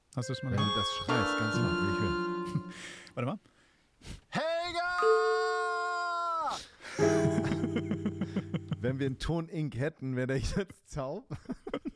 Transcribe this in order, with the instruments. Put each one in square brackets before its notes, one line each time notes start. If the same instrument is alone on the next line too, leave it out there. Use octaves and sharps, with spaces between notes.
[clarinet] C5
[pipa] G#4 [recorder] C#6
[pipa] E3 A3 A#3 [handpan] D4 [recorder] F6
[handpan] F3 F#3 E4 [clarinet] F4
[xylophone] A4 D#6
[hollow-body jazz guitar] G2 D#3 [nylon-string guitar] E4 G4 G#4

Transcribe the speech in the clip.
Hast du es mal Wenn gehört? Wenn du das schreist, ganz hm. laut, will ich hören. Warte mal. Helga! Wenn wir einen Ton Ink hätten, wäre der jetzt taub.